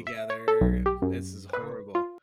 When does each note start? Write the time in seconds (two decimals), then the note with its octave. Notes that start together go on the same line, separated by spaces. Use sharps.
0.07 E5
0.30 C#5
0.48 A4
0.61 B1
0.86 G4
1.02 F#2
1.53 B4
1.95 F4